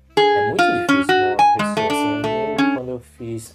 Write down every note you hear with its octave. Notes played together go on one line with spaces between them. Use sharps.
G#4
F4
C#4
F#4
G#5
G#3
A3
D4
A3
C#4